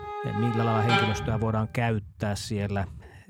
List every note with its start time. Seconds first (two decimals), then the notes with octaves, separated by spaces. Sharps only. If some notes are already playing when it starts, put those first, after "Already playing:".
Already playing: G#4
0.89 G3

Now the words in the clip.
millä lailla henkilöstöä voidaan käyttää siellä.